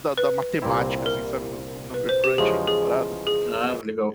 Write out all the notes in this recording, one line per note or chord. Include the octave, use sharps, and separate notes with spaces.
B4
C2 A#2 G3 C4 E4
A#4
B4
C5
G4
E2 C#3 F3 G#3 C#4 G#4
G#4
G#4